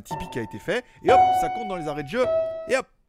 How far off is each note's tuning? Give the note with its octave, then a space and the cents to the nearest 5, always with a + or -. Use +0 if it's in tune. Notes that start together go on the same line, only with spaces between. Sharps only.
A5 +25
F#5 +5
E5 -30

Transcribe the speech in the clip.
Tipeee qui a été fait, et hop, ça compte dans les arrêts de jeu, et hop,